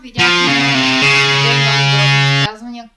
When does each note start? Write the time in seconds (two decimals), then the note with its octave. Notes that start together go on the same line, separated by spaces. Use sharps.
0.19 F3
0.47 C#3
0.75 C3
1.02 C#3